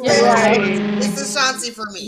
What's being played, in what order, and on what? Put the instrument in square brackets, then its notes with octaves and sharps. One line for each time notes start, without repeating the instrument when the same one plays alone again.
[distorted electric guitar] G#3 G4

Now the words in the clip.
Yeah, right. It's Ashanti for me.